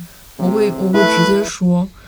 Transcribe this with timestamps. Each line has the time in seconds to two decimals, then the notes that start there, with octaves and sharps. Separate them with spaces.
0.40 C3
0.94 A3 E4 B4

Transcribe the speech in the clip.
我会我会直接说，